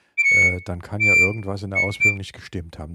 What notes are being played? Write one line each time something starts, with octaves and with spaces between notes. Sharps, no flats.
D7
C#7
D7
C#7
D7